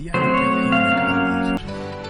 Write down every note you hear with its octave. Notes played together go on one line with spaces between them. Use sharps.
F#3 A3 C4 C5
C#5
F5
F#3 A#3 C#4 F5